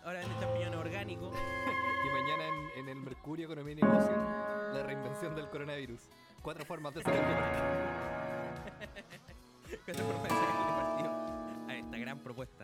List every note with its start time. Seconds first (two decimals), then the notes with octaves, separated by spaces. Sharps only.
0.22 F2 A2 C4
1.30 C#5 C6
3.82 G#3 C#5
7.05 E2 A#2 C#3 D#4 C#5 C7
9.94 A2 C#3
10.29 A#2 D#4 E4 D5